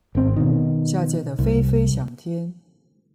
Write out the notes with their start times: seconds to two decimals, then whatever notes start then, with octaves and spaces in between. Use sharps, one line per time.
0.15 G#1 C4
0.36 B2 D#3
1.39 C2